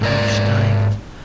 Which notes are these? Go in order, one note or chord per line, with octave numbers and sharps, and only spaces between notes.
G#2 A#4 D5